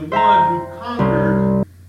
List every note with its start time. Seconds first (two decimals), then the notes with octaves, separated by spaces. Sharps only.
0.12 C5 E5 G5 A#5
0.99 C2 C4 C#4